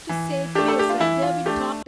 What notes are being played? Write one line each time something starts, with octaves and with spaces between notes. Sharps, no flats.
E3
A3 D4 G4
A4
G4
F4
E3 E4
F4
A3 D4 G4